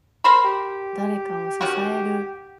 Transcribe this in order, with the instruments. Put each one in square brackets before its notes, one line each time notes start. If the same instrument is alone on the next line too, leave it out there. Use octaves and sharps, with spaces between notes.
[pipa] A#4 C5 B5
[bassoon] G4
[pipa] D#3 C#4 F#4